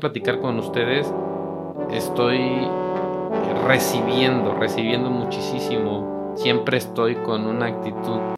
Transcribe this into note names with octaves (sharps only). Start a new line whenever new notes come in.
F#2 E3 G3 G4
F#4
E2 D3 F#3 D4
C#4
C#4
G3
F#2 E3 G3 A3
B3
G4
D2 D3 G3 E4
F#4
A4
A2 F#3 A4
A4
B4
A2 F#3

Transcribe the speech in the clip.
platicar con ustedes, estoy eh, recibiendo, recibiendo muchísimo. Siempre estoy con una actitud